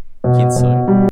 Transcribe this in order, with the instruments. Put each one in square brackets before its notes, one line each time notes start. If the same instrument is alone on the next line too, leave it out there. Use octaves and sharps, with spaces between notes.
[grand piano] B2
B2
G3